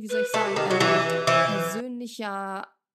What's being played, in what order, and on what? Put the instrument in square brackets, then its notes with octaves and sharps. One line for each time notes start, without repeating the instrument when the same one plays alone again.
[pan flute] B4
[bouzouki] A3 [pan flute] A4
[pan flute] G4
[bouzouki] D#3 [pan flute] G4
[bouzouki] F#3 [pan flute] F#4
[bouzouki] E3 [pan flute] G4
[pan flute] B4
[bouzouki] E3 [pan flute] C5
[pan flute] B4